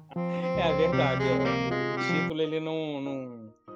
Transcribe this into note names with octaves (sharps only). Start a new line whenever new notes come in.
F3 C4
C4
C#2
C4
C3 G3
G#3
C4
G#3
G3 A#3
G#3 F4
G3
F3